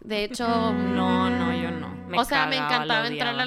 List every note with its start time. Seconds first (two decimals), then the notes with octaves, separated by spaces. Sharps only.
0.41 F#2 B3